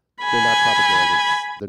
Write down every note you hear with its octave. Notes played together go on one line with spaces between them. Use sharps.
G#5 B5